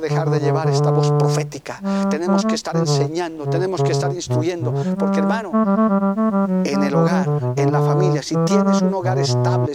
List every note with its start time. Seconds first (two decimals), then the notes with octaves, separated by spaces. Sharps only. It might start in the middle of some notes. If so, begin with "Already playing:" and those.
0.09 D3
0.25 D3
0.40 C#3
0.64 D3
0.72 C#3
0.79 D3
1.80 G3
2.27 G3
2.42 A3
2.74 E3
2.85 D3
2.97 C#3
3.43 C#3
3.78 C#3
3.91 C#3
4.02 C#3
4.29 B2
4.60 B2
4.72 C#3
4.83 F#3
4.96 G3
5.53 A3
5.65 G3
5.77 A3
5.89 G3
6.00 G3
6.16 A3
6.31 G3
6.47 F#3
6.70 G3
6.93 E3
7.09 F#3
7.25 D3
7.40 B2
7.56 C#3
7.71 D3
8.33 E3
8.49 G3
8.64 G3
8.80 F#3
9.04 B2
9.15 C#3
9.27 B2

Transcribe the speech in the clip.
dejar de llevar esta voz profética. Tenemos que estar enseñando, tenemos que estar instruyendo. Porque, hermano, en el hogar, en la familia, si tienes un hogar estable,